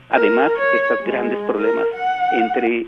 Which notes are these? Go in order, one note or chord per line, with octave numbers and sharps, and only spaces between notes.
A#4
C#5
G#3
A#4
F#5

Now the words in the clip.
además estos grandes problemas entre